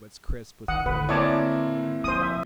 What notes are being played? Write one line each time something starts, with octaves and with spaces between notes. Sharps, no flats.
D#3 F#5 D#6
D3 B4
A#3 C4 E4 C#5 D5 A5
F3 C5 D#6
E5